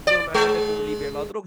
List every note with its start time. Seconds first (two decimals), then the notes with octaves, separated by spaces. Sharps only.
0.07 D5
0.34 G#3